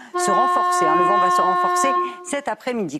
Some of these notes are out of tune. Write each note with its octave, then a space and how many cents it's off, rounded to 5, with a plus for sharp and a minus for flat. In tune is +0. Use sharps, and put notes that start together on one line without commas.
F4 +40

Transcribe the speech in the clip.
se renforcer. hein. Le vent va se renforcer cet après-midi.